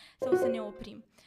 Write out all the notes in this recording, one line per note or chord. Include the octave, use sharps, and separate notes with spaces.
C5
F#4
C5